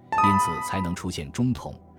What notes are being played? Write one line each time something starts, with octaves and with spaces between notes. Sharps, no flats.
A5
D#6
B5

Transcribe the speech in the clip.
因此才能出现中统